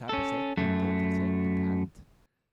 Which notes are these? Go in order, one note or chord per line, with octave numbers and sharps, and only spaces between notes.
C#4 A4
F#2 A3